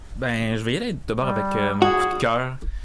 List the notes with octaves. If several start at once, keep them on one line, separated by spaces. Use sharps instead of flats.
G3
F#4 G#4